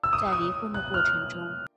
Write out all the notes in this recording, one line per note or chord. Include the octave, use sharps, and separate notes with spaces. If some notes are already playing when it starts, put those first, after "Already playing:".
E6
D#6
D#6
F#6
F6